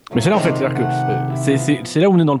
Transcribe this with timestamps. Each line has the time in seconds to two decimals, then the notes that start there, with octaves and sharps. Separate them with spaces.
0.11 A2 F3 F#3
0.34 C3 D#3 G#3 A3 C4 A#4
0.75 A3 F#5
1.29 E4
1.49 F3 B3 F4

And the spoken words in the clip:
Mais c'est là en fait, c'est-à-dire que euh, c'est là où on est dans le